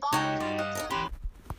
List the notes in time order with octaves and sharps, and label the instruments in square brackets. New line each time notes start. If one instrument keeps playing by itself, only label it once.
[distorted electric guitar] C#2 [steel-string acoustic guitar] D#4 F#4 G4 [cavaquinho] C#5 F#5 G5
[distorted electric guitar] G2 [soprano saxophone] F4 [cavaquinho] D5
[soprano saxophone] D#5 [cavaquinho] F5 F#5
[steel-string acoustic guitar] D#4 A4 A#4
[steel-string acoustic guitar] F#2 [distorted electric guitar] E3 G4 [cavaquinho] B4 [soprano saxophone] C6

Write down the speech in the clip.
Baum, in der Mitte.